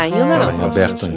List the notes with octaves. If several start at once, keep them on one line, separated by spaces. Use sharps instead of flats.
F3
A#3